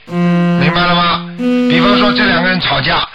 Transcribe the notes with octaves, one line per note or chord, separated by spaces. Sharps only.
F3
B3